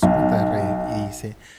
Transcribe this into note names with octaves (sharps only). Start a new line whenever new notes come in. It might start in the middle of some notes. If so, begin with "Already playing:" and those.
B1